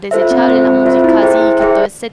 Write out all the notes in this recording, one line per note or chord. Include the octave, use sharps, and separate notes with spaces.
F4 A4 C5 E5
C4
F4 A4 C5 E5
C4
F4 A4 C5 E5
E4
G#4 C5 E5 G5
E4
G#4 C5 E5 G5